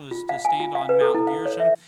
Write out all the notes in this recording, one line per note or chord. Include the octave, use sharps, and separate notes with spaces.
F4
F5
G#5
F4
F5
B4
A4
E4
F5
C#5
E5